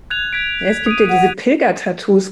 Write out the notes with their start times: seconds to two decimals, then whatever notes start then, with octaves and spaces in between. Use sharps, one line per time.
0.10 F#6 G#6 F7
0.33 G#6 B6 D7
0.86 D#6 D7 D#7
1.10 F#5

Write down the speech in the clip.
Ja, es gibt ja diese Pilger-Tattoos.